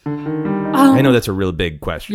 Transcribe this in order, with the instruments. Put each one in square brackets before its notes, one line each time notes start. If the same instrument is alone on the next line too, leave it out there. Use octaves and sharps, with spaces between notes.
[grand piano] D3
D#3
G3
D#4
D4